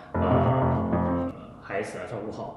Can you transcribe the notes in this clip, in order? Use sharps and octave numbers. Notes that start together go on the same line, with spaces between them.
F1
C3
C3
F1
F1
F2
C4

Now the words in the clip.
呃孩子啊照顾好。